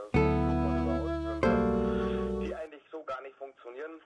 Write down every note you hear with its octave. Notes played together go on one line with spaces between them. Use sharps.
D2 D3 F#3 B3 E4 A4
B1 G3 A#3 F#4 A4 C5